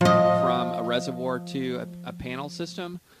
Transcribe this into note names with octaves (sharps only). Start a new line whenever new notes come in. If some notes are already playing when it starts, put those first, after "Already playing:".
F3 D#5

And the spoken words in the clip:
from a reservoir to a, a panel system,